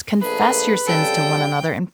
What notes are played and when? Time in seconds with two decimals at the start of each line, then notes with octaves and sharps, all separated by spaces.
0.22 A#1 A3 G#4 A#4 B4
0.87 F2 C#3 G3 A4 G5